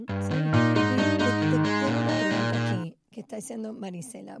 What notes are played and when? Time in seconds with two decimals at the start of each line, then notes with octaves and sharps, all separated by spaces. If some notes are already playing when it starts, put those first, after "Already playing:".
0.09 G2
0.31 D#3
0.53 A#2 D#4
0.76 G#2 D#4
0.98 G2 D#4
1.19 G#2 D#4
1.42 D#3
1.65 G#3
1.87 A#2
2.09 D#4
2.31 A#2
2.53 A#2